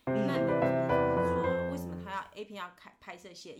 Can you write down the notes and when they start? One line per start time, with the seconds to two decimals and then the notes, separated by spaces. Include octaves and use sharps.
0.07 C3 C5
0.34 E3 C5
0.48 B4 D5
0.62 C3 C5 E5
0.89 E2 B4 D5
1.17 F2 B4
1.44 F2 C5